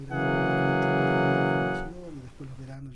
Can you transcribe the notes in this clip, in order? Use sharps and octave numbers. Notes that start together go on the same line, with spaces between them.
C#3 E3 F#3 A#3 G#4 F#5